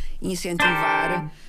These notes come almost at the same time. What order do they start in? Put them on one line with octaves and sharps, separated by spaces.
D4 C5 A#4 G4 A4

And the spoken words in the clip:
incentivar. Hum.